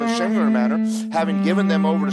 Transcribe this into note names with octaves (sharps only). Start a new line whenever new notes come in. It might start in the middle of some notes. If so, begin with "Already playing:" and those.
Already playing: A#3
A3
G3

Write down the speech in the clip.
in similar manner, having given them over to